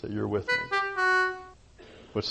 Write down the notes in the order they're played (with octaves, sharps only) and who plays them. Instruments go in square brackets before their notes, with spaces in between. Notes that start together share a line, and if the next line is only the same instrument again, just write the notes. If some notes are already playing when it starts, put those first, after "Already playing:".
[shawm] B4
G4
F#4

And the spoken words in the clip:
that you're with me, which